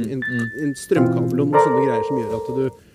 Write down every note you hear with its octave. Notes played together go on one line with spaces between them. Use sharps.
A6
B2 E3 C4 F4
A4 A#4 C5 D5 A#5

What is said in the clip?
Mm, En, mm. en strømkabel og noen sånne greier som gjør at du